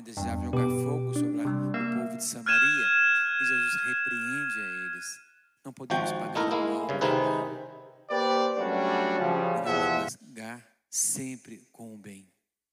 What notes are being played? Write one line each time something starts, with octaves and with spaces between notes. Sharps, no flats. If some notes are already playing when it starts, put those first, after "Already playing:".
E2 G2
B2 G4 D6
D4
C3 G3
A#3 E5
F6 F#6 G#6 D#7 E7
G#1 F3 F#4 G5
A3 D#4 E4 A#4
G#3 A#3 E4
G2 C#3
C3 D#3 C4 D#4 G#4 B4
A#3 G4 B4 C5 D5
F#3 G3 A3 C#4 D4 F#4
C#3 F3 G3
E2 C3 F3 G#4 E5 F#5